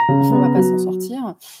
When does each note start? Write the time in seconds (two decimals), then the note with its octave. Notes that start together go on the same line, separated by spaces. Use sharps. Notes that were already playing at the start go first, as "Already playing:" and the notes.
Already playing: A#5
0.08 C#3
0.32 B3
0.56 F#3